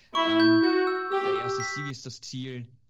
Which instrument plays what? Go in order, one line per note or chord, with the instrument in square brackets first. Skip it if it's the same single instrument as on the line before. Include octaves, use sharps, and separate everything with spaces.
[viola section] E4 [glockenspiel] C#6
[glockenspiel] G6
[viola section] F#4 [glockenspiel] G6
[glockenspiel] E6
[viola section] G4 [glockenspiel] E6
[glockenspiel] E6
B6